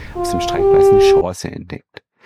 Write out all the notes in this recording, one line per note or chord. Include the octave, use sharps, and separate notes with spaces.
F4
G4